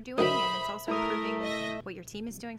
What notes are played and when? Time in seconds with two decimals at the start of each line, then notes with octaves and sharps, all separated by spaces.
0.18 D2 D#3 F#3 C5 E5 B5 D#6
0.88 A3 E4 A#4 D#6
1.42 D#5 E5 A#6